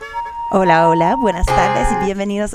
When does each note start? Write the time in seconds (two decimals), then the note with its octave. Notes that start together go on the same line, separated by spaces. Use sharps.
0.15 A#5
1.47 C3 C4 G#4